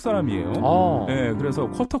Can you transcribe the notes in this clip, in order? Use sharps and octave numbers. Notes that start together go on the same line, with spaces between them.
F2
G2
F2
F2
G2
G2
A2
C3
D3
G3
F3